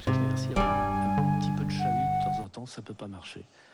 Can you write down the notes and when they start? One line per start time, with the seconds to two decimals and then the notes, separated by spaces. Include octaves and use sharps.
0.07 G#2 C3
0.56 E1 G2 G3 G#5
1.18 D3
1.79 F#5